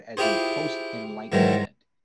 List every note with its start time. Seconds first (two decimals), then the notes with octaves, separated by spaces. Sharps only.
0.17 E4 F4 G4 G#4 C5
1.32 G#2 D#3 E3 F#3 G#3